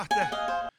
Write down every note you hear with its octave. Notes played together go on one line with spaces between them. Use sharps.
G#5
F#5
D#5 F5
C5